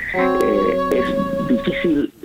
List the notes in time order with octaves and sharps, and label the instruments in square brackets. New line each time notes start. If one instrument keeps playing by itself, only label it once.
[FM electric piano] F#3 C4 [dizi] C#5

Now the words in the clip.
eh, es difícil